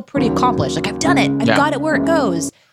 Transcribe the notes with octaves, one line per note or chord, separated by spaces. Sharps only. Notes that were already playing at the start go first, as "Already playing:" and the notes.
D#2 C#3 F#3
C#2 C#3 G#3 C#4
F#2 E3 G#3 C#4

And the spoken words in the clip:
pretty accomplished. Like I've done it, I've Yeah. got it where it goes.